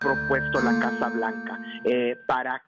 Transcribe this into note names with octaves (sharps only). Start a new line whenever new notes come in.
D2 G6
A3 A#3 F4